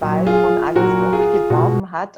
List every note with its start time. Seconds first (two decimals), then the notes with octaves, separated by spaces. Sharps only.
0.02 A#2 F#3
0.26 F4 G#4
0.75 A#2 F#3 F#4 A#4
1.13 F4 G#4
1.50 B2 G#3 F#4